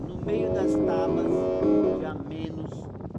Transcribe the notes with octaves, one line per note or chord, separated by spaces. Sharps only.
E2
F#2
G#2
F#2
E2
F#2
G#2
F#2